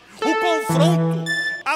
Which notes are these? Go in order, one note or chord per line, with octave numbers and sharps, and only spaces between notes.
A4
E3
A6